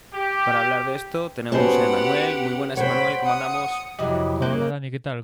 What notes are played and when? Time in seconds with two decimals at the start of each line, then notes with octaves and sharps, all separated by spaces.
0.13 G4
1.52 B3 C#4 F#4 G4 C5 F#5 A5
2.77 C5 C#5 F#5 G5 B5
3.26 F#5 D#6 C#7
3.99 F2 C3 F#3 E4 G4 D#5
4.42 A#3 D6 F#6 G6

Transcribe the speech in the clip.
Para hablar de esto tenemos a Emanuel. Muy buenas, Emanuel, ¿cómo andamos? Hola, Dani, ¿qué tal?